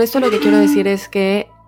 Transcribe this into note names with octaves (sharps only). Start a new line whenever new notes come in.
C4
G#4
A4
D4